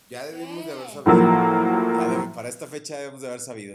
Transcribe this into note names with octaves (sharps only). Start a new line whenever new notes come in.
A2 F3 F#3 A#3